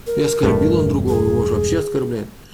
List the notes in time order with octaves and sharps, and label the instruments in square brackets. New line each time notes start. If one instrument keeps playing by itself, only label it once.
[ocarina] A#4
[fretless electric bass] E1 G2 A3
[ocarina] G#4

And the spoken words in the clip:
и оскорбил он другого, его может вообще оскорбляет,